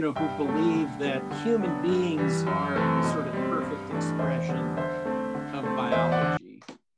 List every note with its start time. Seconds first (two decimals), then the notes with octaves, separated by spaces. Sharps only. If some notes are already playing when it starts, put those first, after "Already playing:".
0.16 G2 E5 G5
0.45 F#3 A3
0.74 D3
1.03 G3 B3
1.31 D3
1.60 F#3 B3 D4
1.89 G2
2.17 E3 G3
2.47 F#2
2.76 E3 A3 C4
3.04 B2
3.33 G3 C4
3.62 G2
3.91 E3 A3 D4
4.19 E2 C5 E5
4.49 D3 G3 B3 D4
4.77 D3 C5 E5
5.05 A3 C4
5.35 D3
5.63 A3 C4
5.92 E2 C5 E5
6.12 D5 F#5
6.21 D3